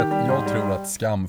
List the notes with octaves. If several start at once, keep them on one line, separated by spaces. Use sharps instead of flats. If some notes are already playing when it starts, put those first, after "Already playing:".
Already playing: D#3 G4
G3
G#2
G3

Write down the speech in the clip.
att jag tror att skam